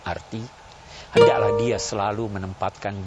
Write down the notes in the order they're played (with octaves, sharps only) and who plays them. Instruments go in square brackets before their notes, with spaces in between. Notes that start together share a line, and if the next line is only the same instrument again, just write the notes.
[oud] A#4 D5